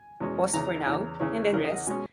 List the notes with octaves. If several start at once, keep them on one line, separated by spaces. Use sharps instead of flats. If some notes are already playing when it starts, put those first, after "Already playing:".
Already playing: G#5
E2 B2 G#3 C#4
E2 C#3 E3 A#5
E2 C#3 E3
E2 C#3 E3 C#5
E2 C#3 E3 A#4
D#5
F#5
B2 G#3 C#4 G#5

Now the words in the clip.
pause for now and then rest